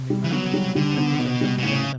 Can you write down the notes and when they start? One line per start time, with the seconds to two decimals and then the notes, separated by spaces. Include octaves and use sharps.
0.10 G3
0.24 E3
0.32 F#3 B3
0.54 G3
0.75 D3 G3
0.97 B3
1.19 B2 B3
1.41 G3
1.58 B2
1.63 A2 C#3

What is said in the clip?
mi madre y luego trajo esa enfermedad a